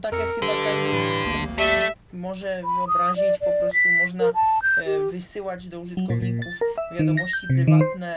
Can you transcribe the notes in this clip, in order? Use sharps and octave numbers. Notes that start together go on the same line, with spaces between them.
F2 A#4 E6 C#7
G2 D3 A4
A2 E3 B5
G#1 D2 A#3
G3 A3 E5
B5
D#6
D5
D5
B6
A#4
A5
G6
G4
F#3
A#2
A#2
A6
A#4
E5
D#3
A#6
G6
C3
D#3
C5